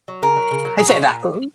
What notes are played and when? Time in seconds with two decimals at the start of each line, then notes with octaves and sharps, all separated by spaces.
0.08 F#3
0.22 C#3 A#4
0.36 F#3
0.51 C#3
0.65 F#3
0.79 A#2 G#4
0.88 F#4
0.94 G#3
1.08 A#2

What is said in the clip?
ให้เสร็จอะ